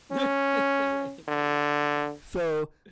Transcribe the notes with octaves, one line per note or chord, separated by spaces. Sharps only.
C#4
D3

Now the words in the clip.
right, but yeah, yeah. So,